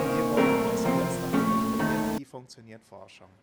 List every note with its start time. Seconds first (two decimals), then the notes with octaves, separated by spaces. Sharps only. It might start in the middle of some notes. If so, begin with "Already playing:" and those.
Already playing: C3 D#3 A#3 C#4 C5
0.37 A#2 F#3 A3 C4 A#4
0.85 C3 F3 C4
1.33 A#2 A3 C#4
1.79 D#2 D#3 A3